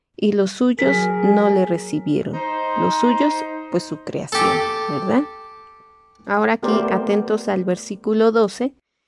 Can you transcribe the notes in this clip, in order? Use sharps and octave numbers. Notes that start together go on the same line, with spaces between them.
F#3 G#4 A#4 B6
D#4 C5
G4 A4
A3 B3 G4 A#4 C5 D5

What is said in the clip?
y los suyos no le recibieron. Los suyos, pues su creación, ¿verdad? Ahora aquí atentos al versículo 12,